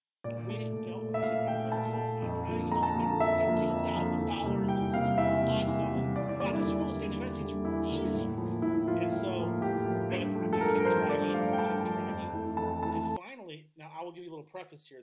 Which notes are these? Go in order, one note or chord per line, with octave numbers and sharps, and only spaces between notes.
A#2 D5
A3
A#2
A3
E5
A#2 F5
A3 G5
A#2 A5
A3
F2
D3 F3 A#3
F2 A#5
A5
D3 F3 A#3
F2 E5
D3 F3 A#3
F2
D3 F3 A#3
E2
C3 G3 A#3
E2 G5
C3 G3 A#3 F5
E2 E5
C3 G3 A#3
E2
C3 G3 A#3
E2 D5
D5
D3 G3 A#3 D5
E4
E2
D3 G3 A#3
E2
D3 G3 A#3
E2 E4
D3 G3 A#3
A2
F3 A#3
A2 E4
F3 A#3 F4
A2
F3 A#3
A2 G4
F3 A#3
G2
F3 A3
A4
G2 A#4
A#4
F3 A3 C5
G2 D5
F3 A3 F5
G5
G2 A5
F3 A3
F2
E3 A3
F2 A5
E3 A3 A5